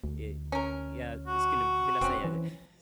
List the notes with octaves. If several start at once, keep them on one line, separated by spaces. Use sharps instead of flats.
D2
C#4 A#4
F#4
F1 C4 C#4
E3